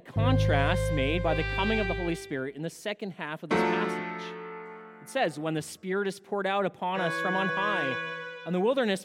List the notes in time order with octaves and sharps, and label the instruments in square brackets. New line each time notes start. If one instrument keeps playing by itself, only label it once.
[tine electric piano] G#1 [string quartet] C5
[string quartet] G4
[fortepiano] F3 F#3 A3 D4
[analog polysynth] E3 [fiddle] B4 [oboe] C#5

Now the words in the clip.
contrast made by the coming of the Holy Spirit in the second half of this passage. It says, When the Spirit is poured out upon us from on high, and the wilderness